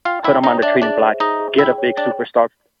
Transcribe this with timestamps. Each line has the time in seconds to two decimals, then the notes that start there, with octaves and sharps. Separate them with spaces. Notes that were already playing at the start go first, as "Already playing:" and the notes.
0.05 F4 F5 G5
0.24 E4 E5 G5
0.44 D#4 C#5 D#5
0.62 D4 D5 E5
0.82 D4 G#4 D5
1.01 C5
1.20 D#4 G#4 D#5
1.40 G#4
1.58 E4 E5 G5
1.78 C#5
1.97 D4 D5 G5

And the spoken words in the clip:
put him on the trading block, get a big superstar,